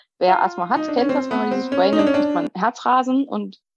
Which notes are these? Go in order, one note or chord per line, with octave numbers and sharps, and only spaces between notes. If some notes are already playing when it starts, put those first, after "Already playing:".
F4
D#4
D4
C#4
C4
B3
C4
C#4
D#4
D4
C#4
D4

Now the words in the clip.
wer Asthma hat, kennt das. Wenn man dieses Spray nimmt, kriegt man Herzrasen und